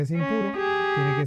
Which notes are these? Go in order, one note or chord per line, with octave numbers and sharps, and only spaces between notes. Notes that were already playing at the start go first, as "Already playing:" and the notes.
C#4
G4 G#4